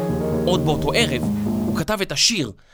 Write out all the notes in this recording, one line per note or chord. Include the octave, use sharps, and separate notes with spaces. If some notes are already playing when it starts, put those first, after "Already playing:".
Already playing: D#3 F3 G#4 C#5
D#2
A#4 D#5
D#2
D#3
D#2
D#2
G#2
A#1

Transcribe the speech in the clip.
עוד באותו ערב הוא כתב את השיר